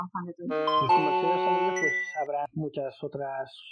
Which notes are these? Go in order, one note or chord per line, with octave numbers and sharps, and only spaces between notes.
D#3
C6
F#3 A5
B6